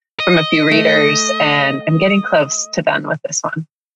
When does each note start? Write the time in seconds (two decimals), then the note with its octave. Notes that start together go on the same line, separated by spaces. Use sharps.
0.20 D#5
0.71 A3